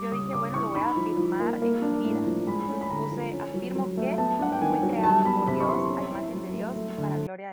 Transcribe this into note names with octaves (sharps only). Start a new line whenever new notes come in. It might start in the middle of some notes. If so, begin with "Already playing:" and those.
Already playing: G3 D6
C#3 D#6
C#3 D6
E3 C#6
D#4 B5
F3
F3
A#3
A#3
D4
A2
F3
G#3 B5
C#4
B5
D3 A#5
F3
C#4
F#3
F#3
A3
B3 A5
D4 F#5
G5
D#3 G#5
F#3
G3 A5
B3 B5
C3 B5
C#6
E3 C6
C#4
E4
F#3
A3
A3
D3